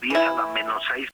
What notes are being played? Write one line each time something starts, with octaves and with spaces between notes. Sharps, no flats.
E3 E4